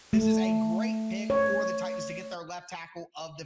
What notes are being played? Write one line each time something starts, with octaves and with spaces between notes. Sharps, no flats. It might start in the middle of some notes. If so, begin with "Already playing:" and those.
A3
C#5